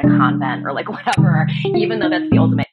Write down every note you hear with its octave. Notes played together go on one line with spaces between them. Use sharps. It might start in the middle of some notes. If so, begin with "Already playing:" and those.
C3 F3 G#3 D4
C3 D#3 G3
G4
F4
D#4
A#2 F3 G#3 C4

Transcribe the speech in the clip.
a convent or like whatever, even though that's the ultimate